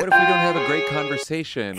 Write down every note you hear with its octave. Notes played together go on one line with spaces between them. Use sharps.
F4 G5
G#4 C#5